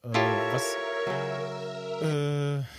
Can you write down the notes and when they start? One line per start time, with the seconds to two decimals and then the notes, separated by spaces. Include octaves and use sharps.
0.14 E4 F4 G4 A4 A#4 C#5 E5
1.07 C#3 F#3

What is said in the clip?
Äh, was äh,